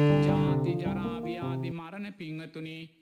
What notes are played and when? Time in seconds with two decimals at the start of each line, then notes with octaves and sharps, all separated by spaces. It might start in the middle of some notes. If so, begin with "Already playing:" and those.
Already playing: D3
0.09 C2
0.28 C2
0.47 C3
0.66 F3
0.85 C2
1.04 A#3
1.23 F4
1.42 C3